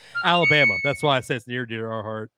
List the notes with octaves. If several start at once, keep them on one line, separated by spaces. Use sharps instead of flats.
F6
D#6
F7
C#7